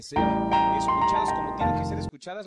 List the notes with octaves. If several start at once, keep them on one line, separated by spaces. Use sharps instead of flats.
A1 A2 G3 G5 A#5
G5 A#5
C6
A#5
A5
G5 A#5
F1 F2 D#3 F5 A5